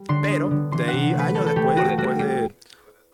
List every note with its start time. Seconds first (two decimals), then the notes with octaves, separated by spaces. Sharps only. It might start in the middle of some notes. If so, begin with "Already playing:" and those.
Already playing: G3
0.09 D3 C6
0.30 B3
0.51 D3
0.71 E3 C6
0.88 F#5
0.93 C3
1.13 A3
1.19 B4
1.35 A3 A4
1.46 A4
1.56 A3 G4
1.77 A3 F#4
1.98 G3 F#4
2.19 G3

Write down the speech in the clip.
Pero de ahí, años después, Por después de.